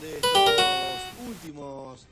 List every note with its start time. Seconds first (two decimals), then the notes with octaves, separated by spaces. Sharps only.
0.23 B4
0.35 G4
0.46 A#4
0.58 F#4